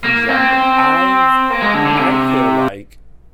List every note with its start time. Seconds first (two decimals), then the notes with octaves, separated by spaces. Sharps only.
0.04 A#3
0.29 C4
1.51 A#3
1.62 G#3
1.74 D3
1.86 D3
1.99 C3